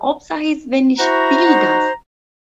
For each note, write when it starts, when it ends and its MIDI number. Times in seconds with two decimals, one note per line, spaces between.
0.98 1.43 64
0.98 1.43 66
0.98 1.92 72
0.98 1.94 82
1.45 1.86 63
1.45 1.86 66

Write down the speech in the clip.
Hauptsache ist, wenn ich will das.